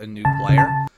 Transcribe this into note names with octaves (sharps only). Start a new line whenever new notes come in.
C#3 A5
C#3
A5